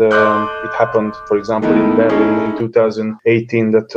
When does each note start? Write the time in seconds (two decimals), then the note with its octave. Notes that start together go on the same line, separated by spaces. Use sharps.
0.11 A4 D#5 C6 D6 F#6 G6
1.62 D#3 A3 B3 D#4 E4 A#4
2.09 C#4 D#4 E4 G#4 A4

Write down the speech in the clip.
um, it happened, for example, in Berlin in 2018 that.